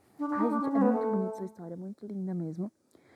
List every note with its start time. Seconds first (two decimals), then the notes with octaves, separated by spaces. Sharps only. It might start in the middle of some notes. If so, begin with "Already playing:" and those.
0.19 D4
0.30 D4
0.39 D#4
0.50 D4
0.61 C#4
0.72 C#4
0.82 B3
0.93 A3